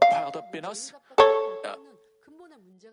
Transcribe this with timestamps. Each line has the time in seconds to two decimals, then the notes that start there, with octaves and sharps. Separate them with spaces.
0.02 F5
1.18 A4 C#5